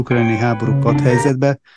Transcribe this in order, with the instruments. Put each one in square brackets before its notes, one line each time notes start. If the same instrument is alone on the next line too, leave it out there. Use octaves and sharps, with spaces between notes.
[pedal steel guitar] C#5 G5 C6
B4
[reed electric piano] C#3
[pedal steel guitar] D4
[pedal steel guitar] G4 F5 G6 [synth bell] A#4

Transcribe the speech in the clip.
ukrajnai háború padhelyzetben